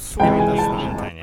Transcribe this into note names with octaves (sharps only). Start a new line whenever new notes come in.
C#2 C3 E3 G#3 G5
G#5
A5